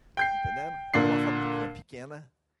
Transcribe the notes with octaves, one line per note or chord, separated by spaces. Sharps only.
G5 G6 C7
A#2 D3 D4 C7